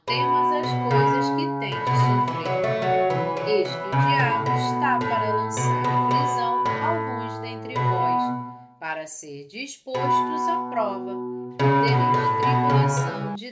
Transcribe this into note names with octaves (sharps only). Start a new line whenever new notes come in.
B2
B2
C#3
A2
B2
B2
E3
F#3
A3
F#3
E3
F#3
E3
C#3
A2
B2
A2
B2
B2
B2
A2
B2
B2
C#3
B2
A2
B2
C#3
E3